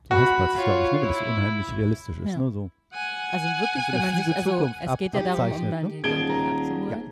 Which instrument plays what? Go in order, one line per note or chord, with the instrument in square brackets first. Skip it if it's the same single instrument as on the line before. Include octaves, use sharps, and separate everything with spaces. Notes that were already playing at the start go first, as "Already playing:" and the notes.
[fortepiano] F#4 [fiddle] B5
[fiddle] F4 C#5
E4
[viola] F#5 G#5
[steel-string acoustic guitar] D#4 G4
[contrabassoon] D#1 [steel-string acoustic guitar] G#4 A5 [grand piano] G#6 D7 G7
[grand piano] A#5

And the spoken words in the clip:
So heißt das, glaube ich, ne? wenn das so unheimlich realistisch ist. Ja. Ne? So. Also wirklich, so wenn eine man sich, also Zukunft es ab- geht ja darum, um dann ne? die Leute Ja, abzuholen.